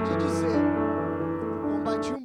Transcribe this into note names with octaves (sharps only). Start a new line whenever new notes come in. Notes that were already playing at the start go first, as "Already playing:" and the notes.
Already playing: F#2 A3
E3
E3
D4
A3
E3
E3
A3
D4
A3